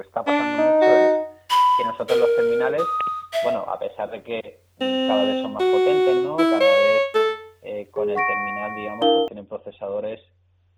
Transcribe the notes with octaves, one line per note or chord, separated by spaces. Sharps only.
D4
D#4
F#4
B5
A#4
D#6
E5
C4
F#4
E4
C#5
A4
G#4
F#5 C#6 A#6 D7
D4 E4 A#4 F5 G7